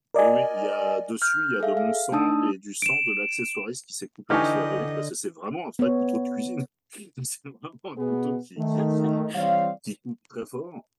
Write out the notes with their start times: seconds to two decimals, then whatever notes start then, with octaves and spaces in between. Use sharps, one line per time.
0.14 A#4 D5 D#5 G#5
1.22 F6 G6
1.60 G#4 A4 E5 F5
1.77 F5
2.12 A3 D4 D#4 A5 D#6 E6
2.82 D7 E7
4.30 D3 E3 D#4 G4 D#5 G#5 C#6 F6
5.79 B3 C#5
7.97 B2 B3 G#4
8.58 D#3 A3
9.36 E3 G3 C4 C#5 D5 F5